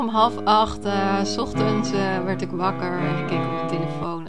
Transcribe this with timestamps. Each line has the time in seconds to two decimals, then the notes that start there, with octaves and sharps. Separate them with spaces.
0.12 G#2
0.83 G#2
1.53 C3 E3
1.89 C3 E3
2.24 C3
2.59 C3 E3
2.95 D3 F3
3.31 C3 E3
3.65 D3